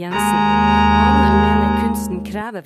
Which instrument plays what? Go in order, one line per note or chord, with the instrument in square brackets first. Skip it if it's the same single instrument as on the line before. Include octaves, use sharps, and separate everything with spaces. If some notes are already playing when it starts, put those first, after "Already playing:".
[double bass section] D#2 [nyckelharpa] G#3 A#5